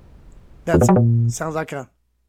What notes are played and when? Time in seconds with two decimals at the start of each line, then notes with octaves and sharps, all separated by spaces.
0.74 E2
0.81 A#2
0.89 F#3
0.96 A#2